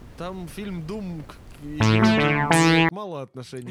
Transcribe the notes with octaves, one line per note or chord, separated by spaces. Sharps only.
A2
A3
D3
E3